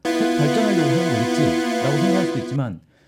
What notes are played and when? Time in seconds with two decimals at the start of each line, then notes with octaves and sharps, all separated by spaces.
0.05 B3 E4 F4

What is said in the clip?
핵 발전하려고 하는 거겠지라고 생각할 수도 있지만